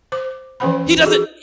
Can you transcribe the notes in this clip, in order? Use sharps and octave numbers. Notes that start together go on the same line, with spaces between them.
C5 D6
E3 F3 C#4 C5 F#5 B5
F#4 G#4 A4